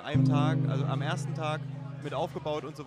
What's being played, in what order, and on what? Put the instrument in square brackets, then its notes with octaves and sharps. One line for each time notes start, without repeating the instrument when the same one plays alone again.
[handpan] C3 D#3